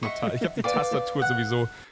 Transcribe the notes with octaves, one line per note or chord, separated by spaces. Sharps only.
D#5 E5 F#5 C#6
B4 D5 F5 G5
F#5